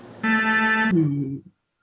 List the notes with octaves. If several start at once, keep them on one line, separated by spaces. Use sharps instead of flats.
A3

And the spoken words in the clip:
うん、